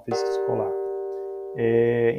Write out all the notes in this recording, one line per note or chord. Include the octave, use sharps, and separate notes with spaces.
G4 A#4 D5 F#5